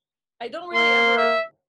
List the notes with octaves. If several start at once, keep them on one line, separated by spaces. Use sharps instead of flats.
A#3 C6
E5